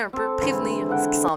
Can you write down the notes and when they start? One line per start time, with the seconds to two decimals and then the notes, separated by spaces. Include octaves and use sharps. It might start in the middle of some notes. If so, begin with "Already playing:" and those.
0.13 C4 A4
0.41 G#2 D3 E3 C4
0.89 D3 E3 F#5 G5